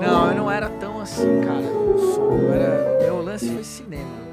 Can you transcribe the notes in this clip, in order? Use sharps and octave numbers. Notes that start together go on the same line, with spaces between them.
C#3 F#3 B3 A4
B2 F#3 A3 C#4 A#4
A4
G#4
G4
F#4
G#4
A4
C3 F3 G#3 C#4 A#4
C5
C#5
D5
C5
B4
A#2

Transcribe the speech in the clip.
Não, eu não era tão assim, cara, com o som. Eu era, o meu lance foi cinema.